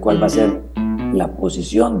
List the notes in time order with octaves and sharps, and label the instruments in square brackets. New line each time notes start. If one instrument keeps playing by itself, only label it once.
[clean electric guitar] E3
D3
A2
B2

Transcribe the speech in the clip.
cuál va a ser la posición